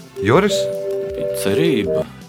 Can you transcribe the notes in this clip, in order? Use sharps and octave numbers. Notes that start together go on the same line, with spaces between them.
G4
B4 D5
G4
B4 D5
G4
A#4 D#5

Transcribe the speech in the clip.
Juris, Bija cerība